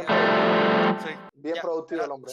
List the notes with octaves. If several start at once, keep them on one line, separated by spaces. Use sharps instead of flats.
F3 G3 A3